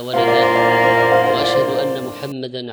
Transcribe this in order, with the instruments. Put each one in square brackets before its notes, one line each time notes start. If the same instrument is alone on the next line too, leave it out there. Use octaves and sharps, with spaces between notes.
[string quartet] A#2 A#3 F4 [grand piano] C5 F5
[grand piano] D5
C5
D5
D5
C5
D5
C5 F5
C5
D5
C5